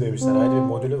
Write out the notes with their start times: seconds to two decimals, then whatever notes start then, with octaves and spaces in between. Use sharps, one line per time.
0.22 C4